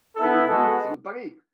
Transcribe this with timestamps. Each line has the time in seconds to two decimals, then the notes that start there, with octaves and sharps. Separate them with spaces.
0.16 B3 E4 A4
0.46 G#3 B3 F#4 A4